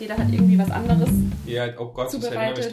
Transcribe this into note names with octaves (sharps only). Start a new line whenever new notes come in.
G#2 A#3
F#3
F#2
E3 F#3
F#1 C2
D2